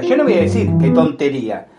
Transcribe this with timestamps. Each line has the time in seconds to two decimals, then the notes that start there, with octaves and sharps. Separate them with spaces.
0.03 F4
0.27 G3
0.40 G2
0.68 E3
0.87 B3